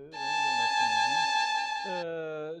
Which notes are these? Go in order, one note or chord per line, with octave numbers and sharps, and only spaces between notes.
G#5 A5